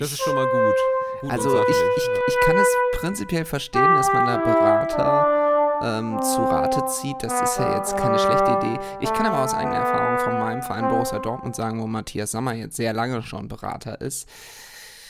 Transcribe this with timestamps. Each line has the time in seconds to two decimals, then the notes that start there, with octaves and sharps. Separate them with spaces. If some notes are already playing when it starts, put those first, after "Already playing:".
0.22 C5
1.39 B4
3.75 G4
4.04 G4
4.34 E4
4.93 D4
6.10 C4
7.28 B3
7.57 G3
7.87 G3
9.05 A3
9.63 B3
10.81 C4